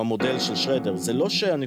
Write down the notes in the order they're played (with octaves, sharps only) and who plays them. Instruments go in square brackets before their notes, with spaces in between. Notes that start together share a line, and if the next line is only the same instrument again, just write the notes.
[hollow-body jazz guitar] F2 B2 E3 F#3 A#3 C#4